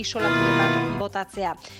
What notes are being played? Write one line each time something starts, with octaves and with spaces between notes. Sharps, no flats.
B2 D#3 A#3 E4 F4 B4 D#6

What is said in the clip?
isolaturen bat botatzea.